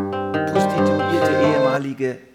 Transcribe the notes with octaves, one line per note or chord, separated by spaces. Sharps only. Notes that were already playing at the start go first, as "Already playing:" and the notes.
Already playing: G2 G3
C4
D#3
G3 C5
G2
C4
D#3
A3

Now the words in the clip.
prostituierte ehemalige